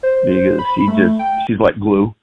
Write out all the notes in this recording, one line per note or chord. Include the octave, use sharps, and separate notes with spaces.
C5
B5
A3
G5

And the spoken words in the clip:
because she just, she's like glue.